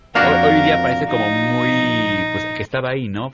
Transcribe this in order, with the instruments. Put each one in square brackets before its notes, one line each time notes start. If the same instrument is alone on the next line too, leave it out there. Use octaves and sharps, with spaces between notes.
[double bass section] F2 [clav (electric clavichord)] A#3 D4 F#4 [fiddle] A#4 [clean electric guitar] F5
[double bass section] A#1 [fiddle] D#4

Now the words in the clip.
hoy, hoy, día parece como muy, pues que estaba ahí, ¿no?